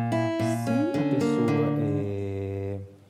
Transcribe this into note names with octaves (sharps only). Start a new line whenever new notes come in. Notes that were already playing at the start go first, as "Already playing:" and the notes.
Already playing: A#2
E4
A#2
C#4
D3
A#3
D3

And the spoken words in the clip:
Se a pessoa é,